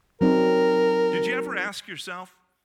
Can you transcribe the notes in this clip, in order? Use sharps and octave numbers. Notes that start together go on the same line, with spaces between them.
F#3 C4 D#4 A#4